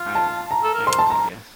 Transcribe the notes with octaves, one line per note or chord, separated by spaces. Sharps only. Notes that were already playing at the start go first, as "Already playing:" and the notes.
Already playing: F4
A5
A#5
A4
A#4
C5 C6
A5
A#5